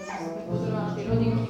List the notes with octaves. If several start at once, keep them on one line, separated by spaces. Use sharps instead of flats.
E3
D2 A2 C3 F3
A#1 C3 A3 A#3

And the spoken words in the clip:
Som pozorovala tie rodinky